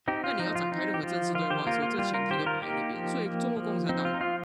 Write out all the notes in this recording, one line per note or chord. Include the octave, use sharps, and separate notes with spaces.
C4 D#4 G4
F4
F3 D#4
F4
C4 D#4
G4
F3 F4
D#3 F4
G4 C5
A#3 F4 A#4
F4
G3 F4
F4 A#4
D#3 G4 C5
F4 A#4
A#3 D#4 G4
F3
A#3
F3
C4 D#4
F4
D#4
F3 F4